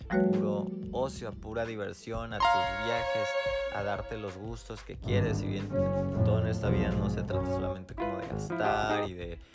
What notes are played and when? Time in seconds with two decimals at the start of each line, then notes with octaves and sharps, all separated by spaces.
0.10 F3 G3 A3 F#4 B4 C#5
2.40 C#5 F5 A#5 C6
5.03 G#1 G2 D3
5.71 F#1 C#4
6.11 F2 A2
6.60 B1 E2 F3
6.93 G#2
7.28 F#2 C#4
7.98 E4 F4 B4
8.32 G#1
8.50 F3 E4
8.64 F4 G4 D#5 F5 A5
8.89 D#4 G4 G#4 D#5 G5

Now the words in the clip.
puro ocio, a pura diversión, a tus viajes, a darte los gustos que quieres. Si bien todo en esta vida no se trata solamente como de gastar y de